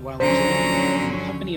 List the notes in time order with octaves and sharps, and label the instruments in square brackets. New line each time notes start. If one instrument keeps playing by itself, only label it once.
[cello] D3 F#3 [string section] F3 C#4 [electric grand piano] C5 [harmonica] A#5